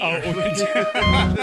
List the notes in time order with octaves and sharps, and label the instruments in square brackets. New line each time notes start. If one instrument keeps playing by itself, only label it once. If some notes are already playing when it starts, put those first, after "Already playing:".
[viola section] D#5
[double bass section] G#1 E2 F#3 [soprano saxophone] C6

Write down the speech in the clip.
Oh,